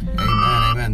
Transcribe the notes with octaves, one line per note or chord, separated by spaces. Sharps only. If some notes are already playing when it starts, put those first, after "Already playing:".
E6
D6
D#6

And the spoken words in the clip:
Amen, amen.